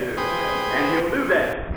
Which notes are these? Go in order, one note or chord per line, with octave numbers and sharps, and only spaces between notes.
G#4 B4 C5 G5 D#6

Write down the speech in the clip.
do. And He'll do that.